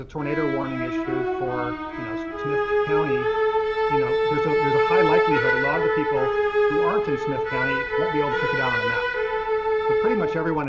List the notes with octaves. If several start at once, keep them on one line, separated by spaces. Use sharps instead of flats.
E4
E4
F#4
D#4
E4
G#4
A4
A4
A4
A4
B4
A4
G#4
A4
B4
A4
B4
A4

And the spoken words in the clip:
a tornado warning issued for, you know, Smith County, you know, there's a there's a high likelihood a lot of the people who aren't in Smith County won't be able to pick it out on a map. But pretty much everyone